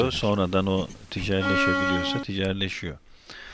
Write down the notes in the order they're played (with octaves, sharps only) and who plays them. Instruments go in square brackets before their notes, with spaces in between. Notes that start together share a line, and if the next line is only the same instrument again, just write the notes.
[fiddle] C#4 [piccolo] F6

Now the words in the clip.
döner. Sonradan o ticarileşebiliyorsa ticarileşiyor.